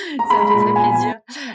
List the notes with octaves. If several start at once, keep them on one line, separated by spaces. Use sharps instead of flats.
A#5
G#3 B5
A#2
B3 G#5